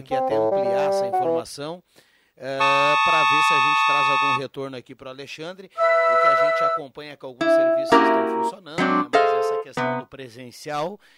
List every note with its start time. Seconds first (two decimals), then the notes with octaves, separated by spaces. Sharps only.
0.11 C4
0.30 A2
0.52 G3
0.65 G3
1.13 F#4
1.24 E3
2.60 A5 C#6 D#6
5.77 B4 E5 E6
7.41 E4
7.92 A#3 C#4 E4 F#4 G4 A#4
8.78 F#3 G#3 C4 D4
9.13 G#4 A4 C5 D#5 F5
9.77 C3 B3